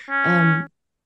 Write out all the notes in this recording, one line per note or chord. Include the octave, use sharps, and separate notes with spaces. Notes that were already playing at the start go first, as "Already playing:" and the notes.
C#4